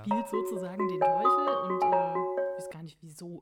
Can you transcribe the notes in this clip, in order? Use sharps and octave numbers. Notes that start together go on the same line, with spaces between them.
C#5 A#5
F#4
C#5
F#4
C#5 G#5
F#4 D#6
C#5 C#6
F#4
G#5
C#5 A#5
F#4
C#5